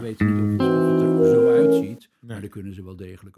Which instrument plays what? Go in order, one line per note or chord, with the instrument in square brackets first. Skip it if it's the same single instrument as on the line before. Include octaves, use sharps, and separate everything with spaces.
[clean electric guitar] G#2
[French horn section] E3 D#4 F#4 [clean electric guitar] C4
[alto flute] A#4
[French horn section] E3 A3 C#4